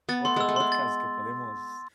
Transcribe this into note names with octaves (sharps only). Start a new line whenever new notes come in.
B3 A6
A3 C6
G#3 E6
A3
G#3 C6
A6